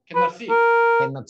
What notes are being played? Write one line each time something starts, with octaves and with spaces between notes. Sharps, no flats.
B4
A#4